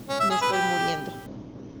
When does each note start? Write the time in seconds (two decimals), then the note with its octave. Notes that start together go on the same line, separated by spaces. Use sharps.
0.09 C#4
0.20 E5
0.31 G#4
0.41 B4
0.52 G4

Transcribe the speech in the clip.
me estoy muriendo.